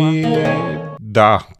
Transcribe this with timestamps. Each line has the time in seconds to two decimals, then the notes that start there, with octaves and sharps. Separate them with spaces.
0.23 A#3
0.34 G#3
0.45 C#4